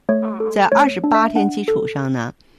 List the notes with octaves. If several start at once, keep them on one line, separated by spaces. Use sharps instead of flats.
A3 C#5
A4
A3 C#5
D4
E5
D4 F#5
A4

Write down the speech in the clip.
在二十八天基础上呢，